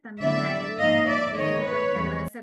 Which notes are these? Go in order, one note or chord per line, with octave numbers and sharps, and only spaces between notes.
D3 F#3 B3 E4 D5 E5
G#2 F3 A#3 D#4 D#5 F5
D5 E5
D#3 G#3 B3 C#5 D#5
B4 C#5
E2 C3 E3 G3